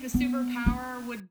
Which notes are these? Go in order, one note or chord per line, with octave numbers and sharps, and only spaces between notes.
B3
C#4